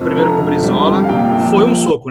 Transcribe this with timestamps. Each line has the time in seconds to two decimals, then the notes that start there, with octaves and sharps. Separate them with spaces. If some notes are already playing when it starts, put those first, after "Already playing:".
Already playing: F1 F2
0.17 D3 A#5
0.40 D3
0.63 G3
0.87 F1
1.04 F5
1.09 A#2 G5
1.33 A#1
1.55 C4